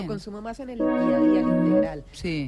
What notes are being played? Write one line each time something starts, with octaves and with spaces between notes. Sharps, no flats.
B3 D#4 C#5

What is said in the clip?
lo consumo más en el día a día, el Ujú, integral. sí.